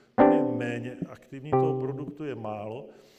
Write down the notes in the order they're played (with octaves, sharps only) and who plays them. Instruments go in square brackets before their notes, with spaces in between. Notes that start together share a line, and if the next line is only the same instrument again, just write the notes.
[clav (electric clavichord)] B3 C4 D4 G4
C3 G4